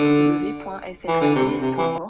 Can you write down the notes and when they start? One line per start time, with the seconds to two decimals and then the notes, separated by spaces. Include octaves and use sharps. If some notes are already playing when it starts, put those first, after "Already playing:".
Already playing: D3
1.08 E3
1.21 D3
1.35 C3
1.61 C3
1.78 E3